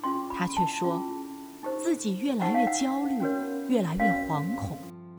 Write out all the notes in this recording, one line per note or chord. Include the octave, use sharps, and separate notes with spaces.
C#4 F4 G#4 C6
B5
A5
C#4 F4 G#4
D#4 G4 C5
D#4 G4 C5 F#5
F5
F#5
C#4 F#4 A#4 C#5
C#4 F#4 A#4 C#5 F5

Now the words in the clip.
她却说，自己越来越焦虑，越来越惶恐，